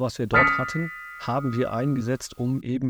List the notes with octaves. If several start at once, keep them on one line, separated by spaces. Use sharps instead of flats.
D#6 F6 A6 B6 C#7